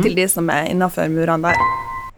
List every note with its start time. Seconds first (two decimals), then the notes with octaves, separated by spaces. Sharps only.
1.49 B6
1.55 A#5
1.60 C6